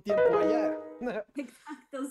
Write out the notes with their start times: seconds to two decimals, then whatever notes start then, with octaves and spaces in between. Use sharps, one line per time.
0.09 D#5
0.17 B4
0.25 A#4
0.33 G#4
0.41 D#4